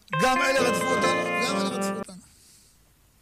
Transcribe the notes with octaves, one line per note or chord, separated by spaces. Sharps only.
C5
F4
F2 A#2 C5
C5
F2
G2
F2 A#2 F4
F4
G3
G3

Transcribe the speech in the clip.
גם אלה רדפו אותנו, גם אלה רדפו אותנו.